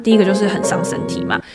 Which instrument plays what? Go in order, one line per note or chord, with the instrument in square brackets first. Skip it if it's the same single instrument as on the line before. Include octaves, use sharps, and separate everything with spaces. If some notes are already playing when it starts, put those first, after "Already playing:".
Already playing: [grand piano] A#3
[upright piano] G#4 C5
[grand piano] G3 [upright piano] G#4 C5
[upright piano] G#4 C5
[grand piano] C3 [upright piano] A#4 C#5
[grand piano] F2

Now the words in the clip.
第一个就是很伤身体嘛，